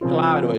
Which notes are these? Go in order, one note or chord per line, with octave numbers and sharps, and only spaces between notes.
C#3 F3 C4 F4